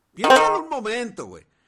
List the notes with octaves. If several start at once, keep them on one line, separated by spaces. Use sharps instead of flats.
D#3
C4
D#3